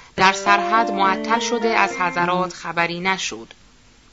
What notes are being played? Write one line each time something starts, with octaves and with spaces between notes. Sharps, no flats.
G3
F4
D4
A3
A#4
F4
C4
F3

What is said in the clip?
در سرحد معطل شده از حضرات خبری نشد.